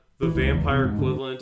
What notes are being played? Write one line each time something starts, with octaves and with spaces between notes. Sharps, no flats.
E3
C#2
E2
C3
G#2
D3